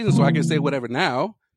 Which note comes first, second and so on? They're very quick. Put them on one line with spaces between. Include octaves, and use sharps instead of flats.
C#3 F#3 A#3 E3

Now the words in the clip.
season, so I can say whatever now.